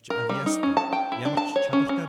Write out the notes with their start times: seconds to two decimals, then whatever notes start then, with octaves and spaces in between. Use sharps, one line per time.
0.10 A#4
0.29 G3
0.46 D#4
0.63 C#4
0.77 A5
0.93 G5
1.12 E4
1.25 D4
1.37 A5
1.56 C#5
1.73 C#4
1.89 C#4